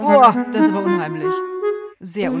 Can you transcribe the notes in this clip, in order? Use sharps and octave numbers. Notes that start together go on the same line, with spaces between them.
G#3
B3
D#4
F4
F#4
G#4